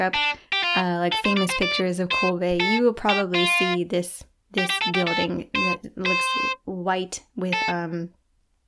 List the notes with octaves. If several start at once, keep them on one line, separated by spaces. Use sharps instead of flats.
D4
G4
F4
A4
C5
D5
C5
D5
C5
A4
G4
F4
G4
G4
A4
G4
A4
C5
C5
A4